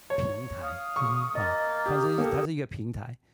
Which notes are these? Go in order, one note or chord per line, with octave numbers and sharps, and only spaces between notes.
C#5
F5 D#6
C#6
A#3 D#5 A6
G4 D#6
A#3 G4 A4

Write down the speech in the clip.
平台，啊，但是它是一个平台，